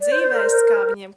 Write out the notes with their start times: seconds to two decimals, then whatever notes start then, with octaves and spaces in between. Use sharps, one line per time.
0.01 D5
0.12 C5
0.23 C5
0.33 A#4